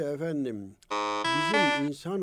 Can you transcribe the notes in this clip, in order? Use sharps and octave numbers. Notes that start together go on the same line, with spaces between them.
G#2
E4
D4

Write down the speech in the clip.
efendim bizim insan